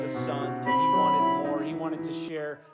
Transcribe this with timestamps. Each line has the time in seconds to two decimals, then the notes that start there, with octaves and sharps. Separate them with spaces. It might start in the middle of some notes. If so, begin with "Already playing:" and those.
Already playing: C3 C4 D#4
0.15 B2
0.40 F#4
0.67 C4 B5
0.92 F#3
1.19 E4
1.44 D#4
1.71 E3
1.97 E3